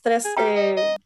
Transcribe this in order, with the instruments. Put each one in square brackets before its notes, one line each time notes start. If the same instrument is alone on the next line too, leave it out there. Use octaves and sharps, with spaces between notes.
[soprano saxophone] G#4
[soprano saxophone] G4 [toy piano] B4 G5 A#5
[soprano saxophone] D#5
D#5